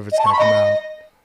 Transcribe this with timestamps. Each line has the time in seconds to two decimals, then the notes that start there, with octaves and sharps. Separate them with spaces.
0.12 D#5
0.18 A5
0.25 C#6
0.32 B5
0.39 D#5